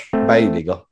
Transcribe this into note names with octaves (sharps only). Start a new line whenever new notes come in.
A3 C4